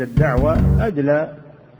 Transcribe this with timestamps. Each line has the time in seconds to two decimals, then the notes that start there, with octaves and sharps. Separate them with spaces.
0.17 D3 E3
0.37 A1 B3
0.55 C#2 F#2